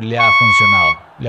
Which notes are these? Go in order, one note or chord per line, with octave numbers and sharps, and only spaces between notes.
C#6